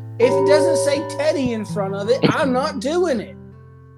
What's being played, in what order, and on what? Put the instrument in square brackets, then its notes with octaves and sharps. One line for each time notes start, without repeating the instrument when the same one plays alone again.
[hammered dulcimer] G4 B4 C#5 A#5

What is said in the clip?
if it doesn't say Teddy in front of it. I'm not doing it.